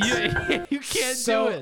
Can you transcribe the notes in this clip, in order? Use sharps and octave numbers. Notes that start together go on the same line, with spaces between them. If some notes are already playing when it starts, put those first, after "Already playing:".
G6
F4 G#6
G6
F4